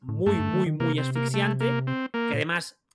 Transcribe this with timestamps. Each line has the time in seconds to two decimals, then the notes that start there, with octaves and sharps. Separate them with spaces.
0.09 A2
0.26 G2 A3
0.40 G2
0.54 D#3
0.66 D#3
0.80 C3 A#3
0.98 C4
1.15 A#3
1.34 A3
1.60 A#3
1.87 C4
2.14 A#3
2.34 A#2